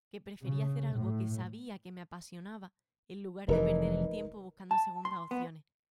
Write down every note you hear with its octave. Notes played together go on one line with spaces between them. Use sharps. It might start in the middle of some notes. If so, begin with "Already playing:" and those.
C#3
A2
F1 E3 D#4 A#4 B4
A5
C6
B3